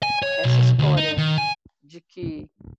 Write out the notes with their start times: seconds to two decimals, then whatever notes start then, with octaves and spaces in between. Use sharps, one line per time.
0.03 G#5
0.22 C#5
0.44 B1
0.79 D2
0.97 D#4
1.18 D#3
1.38 G#5